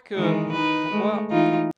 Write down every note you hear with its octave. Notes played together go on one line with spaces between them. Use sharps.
D#3 E3 G#3
D#4 B4
G#3 A3
E3 D#4 F4